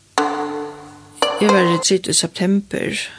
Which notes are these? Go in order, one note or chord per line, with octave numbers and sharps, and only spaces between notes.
D3
D5
C5